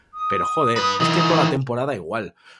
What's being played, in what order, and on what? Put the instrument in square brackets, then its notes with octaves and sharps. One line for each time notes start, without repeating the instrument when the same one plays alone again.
[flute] D#6
[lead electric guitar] G2 B4
E3 D#4
[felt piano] D#3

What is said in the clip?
Pero joder, es que toda la temporada igual.